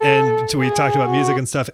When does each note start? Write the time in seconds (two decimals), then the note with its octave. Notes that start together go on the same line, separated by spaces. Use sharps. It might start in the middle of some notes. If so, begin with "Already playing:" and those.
Already playing: A4
0.61 G#4
1.06 F#4